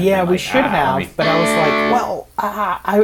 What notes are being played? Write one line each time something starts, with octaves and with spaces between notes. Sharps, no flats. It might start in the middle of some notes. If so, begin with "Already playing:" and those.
A3 D4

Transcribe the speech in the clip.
Yeah, we like, should "Ah, have, let me-" but I was like, well, ah, I